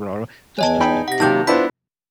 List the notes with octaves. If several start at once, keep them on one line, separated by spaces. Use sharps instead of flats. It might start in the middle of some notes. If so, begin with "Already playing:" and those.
E2 C#5 D#5 G#5 A5
D#4 G5 B5
C3 F#5 A#6
C3 D#3 F#3 A#3 G4 A5 G6
B3 D4 E4 F4 C5 B5 B6